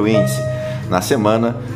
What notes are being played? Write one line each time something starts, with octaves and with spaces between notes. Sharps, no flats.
D#5